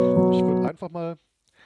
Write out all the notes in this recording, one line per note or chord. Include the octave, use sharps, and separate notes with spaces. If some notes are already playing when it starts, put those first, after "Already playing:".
Already playing: B2 F#3 B3 C#5
F#3